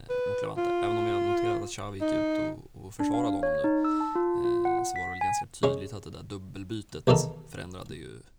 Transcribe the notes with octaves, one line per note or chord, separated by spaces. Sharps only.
B4
F4
D#4
D4
F5
C#5
D#4
E6
A5
F4
F4
F#5
F#5
B6
G#5
G#3 C#4
B1 E2 D#3 D#4 A4